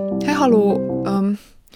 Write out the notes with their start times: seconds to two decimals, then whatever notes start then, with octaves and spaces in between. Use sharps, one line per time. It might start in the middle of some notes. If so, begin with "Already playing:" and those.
Already playing: G3 D5
0.11 C2
0.32 C2
0.50 G3
0.70 C3 C5
0.89 C2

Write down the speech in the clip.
he haluaa um,